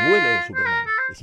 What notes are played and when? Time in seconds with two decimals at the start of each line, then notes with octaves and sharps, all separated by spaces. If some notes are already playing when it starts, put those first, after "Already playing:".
Already playing: F4
0.55 C5
0.66 A#4
0.86 A4
0.98 C5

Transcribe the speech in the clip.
vuelo de Superman es